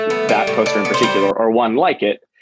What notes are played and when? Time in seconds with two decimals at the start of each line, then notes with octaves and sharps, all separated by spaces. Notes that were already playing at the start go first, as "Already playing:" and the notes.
Already playing: A3 E5
0.10 B3
0.29 G3
0.47 A2
0.66 A2 D5
0.85 B3
0.94 C5
1.03 G3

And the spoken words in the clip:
that poster in particular, or one like it,